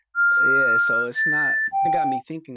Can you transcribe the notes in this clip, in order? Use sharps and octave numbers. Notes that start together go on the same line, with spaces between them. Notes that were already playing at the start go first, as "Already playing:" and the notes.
F6
A6
G5